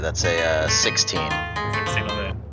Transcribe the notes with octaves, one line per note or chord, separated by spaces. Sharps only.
D#4
B4
A3
D#5
D#3
F4
G#3
A3
F3
C5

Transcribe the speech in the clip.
That's a uh, 16. Sixteen on it.